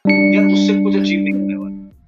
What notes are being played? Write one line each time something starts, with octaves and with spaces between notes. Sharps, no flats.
G3 D4 C#7